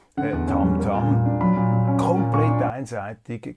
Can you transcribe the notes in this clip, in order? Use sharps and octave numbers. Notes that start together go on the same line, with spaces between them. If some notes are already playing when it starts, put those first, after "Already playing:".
D3 F#5
E2
C#4
G3
A#3
A#2
A#2
D4
F#3 B5
A#2
A#2
C#4
A#3
A#2
A#2 C#6
D4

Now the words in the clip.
äh, Tamtam. -Tam komplett einseitig.